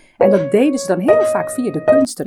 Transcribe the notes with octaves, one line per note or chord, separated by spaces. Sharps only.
C#5
D#5
D#5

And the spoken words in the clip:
En dat deden ze dan heel vaak via de kunsten.